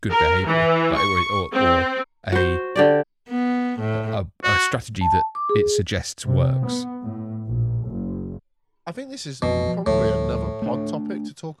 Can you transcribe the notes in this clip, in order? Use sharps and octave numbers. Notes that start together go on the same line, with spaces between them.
A#4
E3
C#6
C4
F#4 C5
D3 G4 D5
B3
A2
F#4
A5
D6
G#4
C3
B3
A2
A#1
F#1
A1 F2 B2 F3
F3
D2 A2 F3 G3
A3 D4